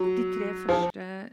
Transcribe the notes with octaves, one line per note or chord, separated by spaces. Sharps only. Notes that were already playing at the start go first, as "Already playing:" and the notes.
Already playing: F#3
F3